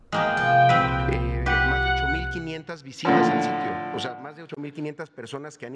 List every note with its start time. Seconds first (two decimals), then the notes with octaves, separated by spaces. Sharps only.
0.12 G#3 A#3 B3 G5
0.37 C3 F3
0.69 C2 A#2 C4 B4
1.46 G4 B4 F#5
3.05 A2 D3 F3